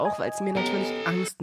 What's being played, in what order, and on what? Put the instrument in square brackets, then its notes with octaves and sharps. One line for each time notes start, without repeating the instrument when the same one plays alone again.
[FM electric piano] D#5 G#5
[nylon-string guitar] B3 C#4 G4 [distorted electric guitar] A4 A#5